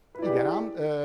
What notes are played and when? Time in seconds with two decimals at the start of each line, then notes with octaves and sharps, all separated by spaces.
0.15 B4
0.18 E4
0.22 D5
0.26 G4
0.30 G#4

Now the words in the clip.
Igen ám,